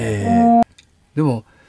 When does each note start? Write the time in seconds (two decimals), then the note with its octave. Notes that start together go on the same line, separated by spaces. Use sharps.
0.23 A#3